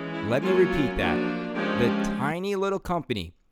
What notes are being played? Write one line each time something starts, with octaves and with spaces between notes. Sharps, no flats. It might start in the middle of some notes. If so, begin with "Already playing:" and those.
Already playing: E3 G#3 C#4
E4
F#3 A#3 C#4 F4
F4
F3 A#3 D4 F#4
F3 G#3 C#4 G4
G4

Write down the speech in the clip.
Let me repeat that. The tiny little company